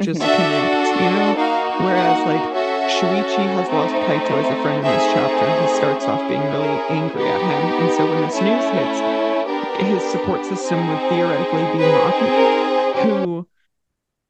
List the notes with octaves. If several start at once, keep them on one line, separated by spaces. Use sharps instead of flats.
D4 F#4 A4 E5
A#3 D#4 F#4 F5
F#5
C#4 F#4 A4 E5
A3 C4 D#4
A3 C4 D#4 G#4 E5
C#4 E4 G#4
A#4
B3 D#4 G4
A3 C#4 E4
B3 D4 G4 A#4
C4 D#4 G#4
C4 D#4 G#4 B4
A#4
C#4 G4 C5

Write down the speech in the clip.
just mm-hmm. connect, you know? Whereas like Shuichi has lost Kaito as a friend in this chapter. He starts off being really angry at him. And so when this news hits, his support system would theoretically be Maki, who